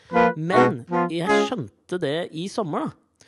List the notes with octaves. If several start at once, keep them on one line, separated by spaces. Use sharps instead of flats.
F3 A#3 F4 B4
B2 G#3 D#4 F#4
F3 B3 F4
G#3 C#4 F4 G#4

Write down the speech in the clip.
Men jeg skjønte det i sommer, da.